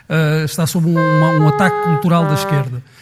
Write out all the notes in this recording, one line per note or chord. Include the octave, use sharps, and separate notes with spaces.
C5
G#4
G3